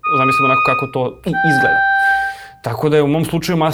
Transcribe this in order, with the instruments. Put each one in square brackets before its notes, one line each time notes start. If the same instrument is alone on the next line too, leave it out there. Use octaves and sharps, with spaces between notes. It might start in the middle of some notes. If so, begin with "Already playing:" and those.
[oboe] D#6
G5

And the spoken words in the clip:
zamislim onako kako to i izgleda. Tako da je u mom slučaju